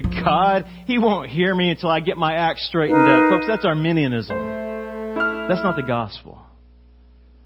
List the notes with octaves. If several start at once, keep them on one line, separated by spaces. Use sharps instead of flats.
F3
D#4 A#4 B4 F5
A3 C5
E4 F6